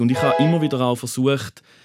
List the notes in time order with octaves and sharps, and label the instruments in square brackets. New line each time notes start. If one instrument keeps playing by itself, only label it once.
[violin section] G#4 B4 E5 G#5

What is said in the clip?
Und ich habe immer wieder auch versucht,